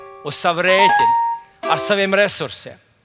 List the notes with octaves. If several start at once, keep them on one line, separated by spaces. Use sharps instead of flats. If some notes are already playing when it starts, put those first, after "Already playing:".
Already playing: G4 C#5
C6
A#5
G#5
A#5
E4 G4 C5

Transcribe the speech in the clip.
uz savu rēķinu, ar saviem resursiem.